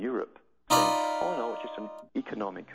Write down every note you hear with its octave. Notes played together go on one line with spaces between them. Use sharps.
D#4 F4 D5 B5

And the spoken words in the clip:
Europe saying, oh no, it's just an economic